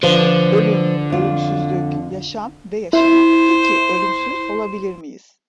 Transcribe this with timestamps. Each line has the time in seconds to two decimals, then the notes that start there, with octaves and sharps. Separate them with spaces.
0.03 D3 F3 B4 C5
1.10 F2 F4
2.93 E4 C5